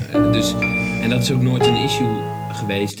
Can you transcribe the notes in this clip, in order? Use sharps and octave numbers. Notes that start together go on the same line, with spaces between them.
B1 A#2 D4
D7
A2 E3 G#4 F7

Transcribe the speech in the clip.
dus. En dat is ook nooit een issue geweest.